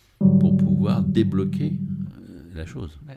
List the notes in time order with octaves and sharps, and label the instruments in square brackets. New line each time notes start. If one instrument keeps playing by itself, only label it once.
[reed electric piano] G#2 D3 F#3 G3